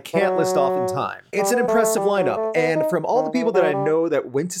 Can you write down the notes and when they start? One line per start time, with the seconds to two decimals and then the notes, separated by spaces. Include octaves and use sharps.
0.13 E3
0.20 F#3
1.38 G3
1.53 B3
1.68 A3
1.82 A3
1.96 G3
2.16 F#3
2.36 A3
2.56 B3
2.75 D#4
3.14 D#3
3.34 E3
3.54 F#3
3.73 G3